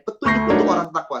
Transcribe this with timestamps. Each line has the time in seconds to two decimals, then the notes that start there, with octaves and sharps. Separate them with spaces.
0.25 D2 A3 C#6 G6 A#6 C7
0.50 A3 D4 D#4 F#4 A#4 C#5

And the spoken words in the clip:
Petunjuk untuk orang takwa.